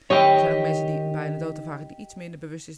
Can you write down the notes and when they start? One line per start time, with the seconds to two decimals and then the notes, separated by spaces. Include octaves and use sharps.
0.10 D#3 G4 C#5 D#5 G5